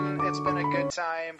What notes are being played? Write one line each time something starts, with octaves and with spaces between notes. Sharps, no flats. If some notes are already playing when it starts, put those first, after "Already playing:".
Already playing: D3 F#3 C#6
D3 D6
D3 C#6
B5
C#4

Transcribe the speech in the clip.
It's been a good time.